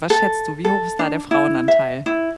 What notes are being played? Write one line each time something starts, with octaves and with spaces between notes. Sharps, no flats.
A4
A4
D4
E4
E5
E4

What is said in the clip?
Was schätzt du? Wie hoch ist da der Frauenanteil?